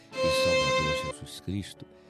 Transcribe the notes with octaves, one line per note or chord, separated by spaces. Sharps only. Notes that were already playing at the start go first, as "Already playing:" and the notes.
C5